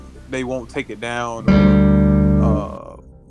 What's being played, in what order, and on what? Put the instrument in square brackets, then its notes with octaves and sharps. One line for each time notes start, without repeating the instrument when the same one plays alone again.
[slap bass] D2 G3